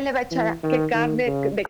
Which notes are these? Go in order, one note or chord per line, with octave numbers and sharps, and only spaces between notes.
E3
D#3
D#3
C#3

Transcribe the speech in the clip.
le va a echar, qué carne, de